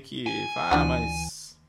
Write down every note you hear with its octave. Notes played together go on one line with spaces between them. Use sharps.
G#5
D2 E3 F3 D4 F#4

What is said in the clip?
que fala, ah, mas